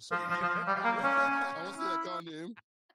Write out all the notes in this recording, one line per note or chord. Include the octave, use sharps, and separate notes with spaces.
F3
F3
F3
G3
A#3
C#4
E4